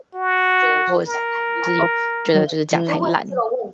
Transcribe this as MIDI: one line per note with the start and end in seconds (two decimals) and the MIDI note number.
0.14 0.97 66
1.07 2.40 70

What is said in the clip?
觉得或者是觉得就是讲太烂。